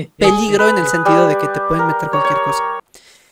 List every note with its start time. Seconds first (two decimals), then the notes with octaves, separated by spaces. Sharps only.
0.24 G#4
0.59 B4
1.05 G3
1.79 A#4
2.13 C#5
2.25 C#5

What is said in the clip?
peligro en el sentido de que te pueden meter cualquier cosa.